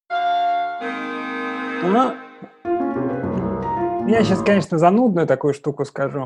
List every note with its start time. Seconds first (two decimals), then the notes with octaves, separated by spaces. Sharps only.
0.11 D3 F#4 F5
0.80 D#3 G#3 A#3 C4
2.65 F4
2.80 C#4
2.96 C3
3.09 B4
3.23 F#2
3.37 C2
3.62 A#5
3.77 F4
3.99 A#2
4.15 A1
4.39 C6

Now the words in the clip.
Ну, я сейчас, конечно, занудную такую штуку скажу.